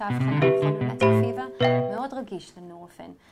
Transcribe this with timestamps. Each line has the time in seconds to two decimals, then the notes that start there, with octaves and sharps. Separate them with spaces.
0.10 B2
0.20 C3
0.31 D3
0.41 C3 E3 G4 B4 E5
0.62 D3
0.81 B2
1.01 A2 G4 C5 E5 B5
1.61 B2 B4 E5 G5